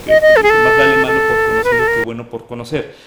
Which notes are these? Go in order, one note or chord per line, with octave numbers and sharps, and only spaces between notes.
D#5
D#5
A4
G#4
A4
A4
B4
A#4
A4
A#4